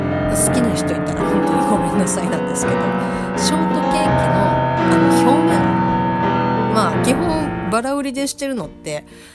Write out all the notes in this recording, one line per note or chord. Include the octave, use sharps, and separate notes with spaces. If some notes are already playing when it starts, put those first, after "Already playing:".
Already playing: F1 F2 D3 G3 D#4
D#4
F#1 F2 D3
E2 C#3 E3 G3 D4
D4
C#4
C4
E2 C#3 F#3
B3
C2 A#2 F#3 B3
E2 C#3 F#3
C4
C#4
D#4
F1 E2 C3
E2 B2 F#3 E4
F#4
C#4
B3
F#1 E2 B2 F#3
E2 B2 G3
A3
A#1 A2 F3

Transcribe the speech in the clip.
好きな人いたら本当にごめんなさいなんですけどショートケーキのあの表面まあ基本バラ売りでしてるのって